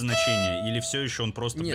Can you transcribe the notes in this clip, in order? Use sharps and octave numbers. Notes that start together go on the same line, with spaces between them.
E5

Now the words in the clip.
значение или все еще он просто Нет.